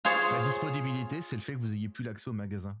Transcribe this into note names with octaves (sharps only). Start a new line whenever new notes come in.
F4 G#4 C5 C#5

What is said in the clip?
La disponibilité, c'est le fait que vous ayez plus l'accès au magasin.